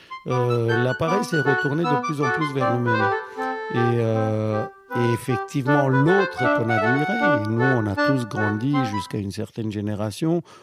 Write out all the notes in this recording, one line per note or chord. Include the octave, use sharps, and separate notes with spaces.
C6
B3 D6
E6
F#4 A4 G6
F#6
B3 D6
F#6
F#4 A4
F#6
B3 E6
D6
F#4 A4 D6
C6
C4 D5
B4
C5
G4 B4
A4
C4 A4
G4
C4
G4
C4 B4
G4
D4 A4
B4
F#4 A4
C5
F#5
D4 E5
F#5
E5
F#4 A4 F#5
F#5
D4
F#4 A4
D4 A5
F#4 A4
C4 C6
B5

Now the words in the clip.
euh, l'appareil s'est retourné de plus en plus vers nous-mêmes. Et, et effectivement, l'autre qu'on admirait, et nous, on a tous grandi jusqu'à une certaine génération,